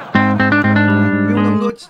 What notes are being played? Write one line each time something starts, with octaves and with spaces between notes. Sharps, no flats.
G#2 C4
G#2 C4
D4
G#2 C4
D4
G3
G#2
G#3